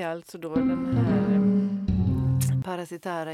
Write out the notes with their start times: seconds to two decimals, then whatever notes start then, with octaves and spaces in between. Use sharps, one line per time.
0.56 C4
0.92 A#2 A#3
1.07 G3 G#3
1.88 D1 F#2
2.07 C3